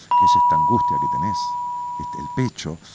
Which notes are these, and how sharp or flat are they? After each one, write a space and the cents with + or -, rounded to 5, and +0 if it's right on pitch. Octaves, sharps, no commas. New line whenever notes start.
B5 -25